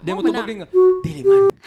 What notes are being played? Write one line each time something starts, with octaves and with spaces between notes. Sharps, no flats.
E4
F#4
G4